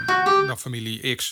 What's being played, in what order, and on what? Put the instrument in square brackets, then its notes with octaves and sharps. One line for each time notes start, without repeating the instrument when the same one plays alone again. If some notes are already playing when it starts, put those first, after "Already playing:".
Already playing: [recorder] G6
[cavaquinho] F#4
G4